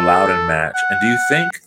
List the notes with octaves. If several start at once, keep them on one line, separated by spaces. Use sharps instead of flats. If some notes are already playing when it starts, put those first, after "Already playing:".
Already playing: A4
F#5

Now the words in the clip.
Loudoun match? And do you think